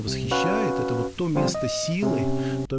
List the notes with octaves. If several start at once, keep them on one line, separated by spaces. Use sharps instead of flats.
C2 C3
C#4 F#4 B4 F5
D3 F3 G3 C4 F4
D#5
C3 C#4